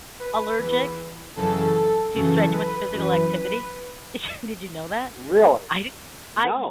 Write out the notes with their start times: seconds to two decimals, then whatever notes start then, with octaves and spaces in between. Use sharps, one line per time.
0.20 B4
0.59 E2 E3
1.36 F#2 C#3 E3 A4
2.13 F#2 C#3 E3 A4
2.52 B4
2.92 F#2 E3 B4
3.30 B4